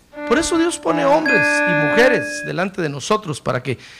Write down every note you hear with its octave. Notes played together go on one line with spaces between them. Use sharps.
D4
E3
D4 G#6 D#7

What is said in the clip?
Por eso Dios pone hombres y mujeres delante de nosotros para que